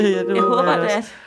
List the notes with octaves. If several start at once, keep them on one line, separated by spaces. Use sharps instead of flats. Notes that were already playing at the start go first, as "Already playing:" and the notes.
Already playing: F4 F#4
A#4
C#5 D#6
A#4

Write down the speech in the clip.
Ja, det jeg håber håber jeg da også.